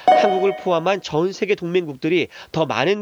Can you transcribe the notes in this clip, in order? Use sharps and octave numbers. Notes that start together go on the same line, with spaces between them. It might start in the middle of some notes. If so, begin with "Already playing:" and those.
D#5 F#5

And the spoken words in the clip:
한국을 포함한 전 세계 동맹국들이 더 많은